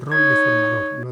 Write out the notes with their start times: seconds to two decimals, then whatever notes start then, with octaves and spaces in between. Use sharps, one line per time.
0.12 D#4 C#5 G#6